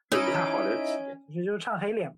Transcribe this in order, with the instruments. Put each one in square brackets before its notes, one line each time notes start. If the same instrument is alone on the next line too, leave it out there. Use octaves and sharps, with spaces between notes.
[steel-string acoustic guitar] C#4 [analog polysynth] D#4 E4 D7